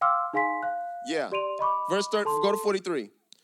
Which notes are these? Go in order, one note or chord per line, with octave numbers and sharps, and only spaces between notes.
F5 G5 C6 D6 E6 F6
D#4 G#4 F5 G#5 C6 B6
F5 F#6
G4 D5 C6 D7 D#7 F7
D#5 B5 C#6 D6
A4 A5 C6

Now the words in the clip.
Yeah. Verse 30, go to 43.